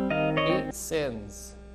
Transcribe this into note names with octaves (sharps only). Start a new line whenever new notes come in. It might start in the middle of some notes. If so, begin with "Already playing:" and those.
Already playing: G3 C4
D#3 D#5 F5
C#5 D#5
C4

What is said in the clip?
Eight sins